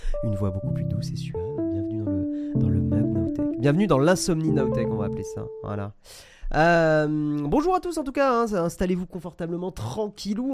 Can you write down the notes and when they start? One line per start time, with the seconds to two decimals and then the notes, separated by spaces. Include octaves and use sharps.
0.14 D5
0.62 C2 C3 E3
1.35 A4
1.58 E4
2.07 D4
2.55 C2 C3 A3
2.92 D4
3.03 E4
3.15 E4
3.27 D4
3.39 D4
3.51 E4
4.47 D2 C3 A3 G4
4.60 A4
4.72 C5
4.84 A4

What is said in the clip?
une, voix beaucoup plus douce et suave. Bienvenue dans le, dans le mug Nowtech. Bienvenue dans l'insomnie Nowtech, on va appeler ça. Voilà. Bonjour à tous en tout cas. hein, Installez-vous confortablement, tranquillou.